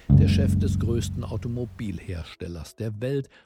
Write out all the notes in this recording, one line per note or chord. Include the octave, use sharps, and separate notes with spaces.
F#1 C#2